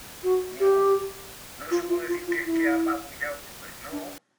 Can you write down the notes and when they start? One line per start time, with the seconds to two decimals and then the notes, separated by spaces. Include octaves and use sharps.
0.24 F#4
0.60 G4
1.71 F4
1.89 F4
2.08 F4
2.27 F4
2.45 E4
3.92 D4